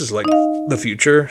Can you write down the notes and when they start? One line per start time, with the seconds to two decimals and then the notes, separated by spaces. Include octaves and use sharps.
0.25 D#4
0.28 D#5
0.32 F5